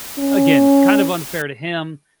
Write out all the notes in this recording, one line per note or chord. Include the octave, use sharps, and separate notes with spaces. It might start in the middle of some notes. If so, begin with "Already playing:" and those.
C#4